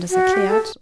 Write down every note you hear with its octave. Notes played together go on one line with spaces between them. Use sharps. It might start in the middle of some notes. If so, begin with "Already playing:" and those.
F#4
G4
A4